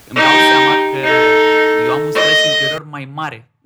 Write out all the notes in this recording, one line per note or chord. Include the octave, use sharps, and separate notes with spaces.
D#4 G4
D#4 A4
D#5